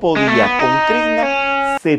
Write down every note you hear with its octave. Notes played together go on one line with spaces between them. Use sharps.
G#3
A3
B3
D#4
C#4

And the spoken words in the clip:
podía con Krishna, se